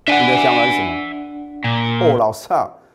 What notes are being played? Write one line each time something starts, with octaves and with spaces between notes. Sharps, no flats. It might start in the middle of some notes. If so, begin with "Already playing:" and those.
D4 E5 F#5 G#5
A#2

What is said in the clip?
你的想法是什么？哦，老师啊，